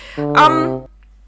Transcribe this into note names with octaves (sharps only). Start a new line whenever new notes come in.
D3
C3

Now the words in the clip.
Ähm,